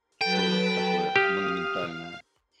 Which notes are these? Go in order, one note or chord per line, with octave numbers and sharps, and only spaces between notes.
F#3 A4 B4 G5 A5
G4 F5 D#6 F6